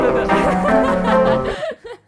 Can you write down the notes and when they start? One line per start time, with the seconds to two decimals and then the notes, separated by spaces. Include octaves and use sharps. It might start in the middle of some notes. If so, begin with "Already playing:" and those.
Already playing: E3 G3 C4 D#4
0.09 C3
0.29 E3 G3 C4 D#4
0.48 F#3
0.68 A3 C4
0.88 F#3
1.07 A3 C4
1.27 C3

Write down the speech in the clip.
Да-да-да.